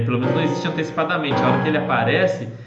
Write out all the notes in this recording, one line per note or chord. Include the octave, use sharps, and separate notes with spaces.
D#3 F3 F#3 D4
B1 D#3 G3 B3 C#5 G5
F#2 G#5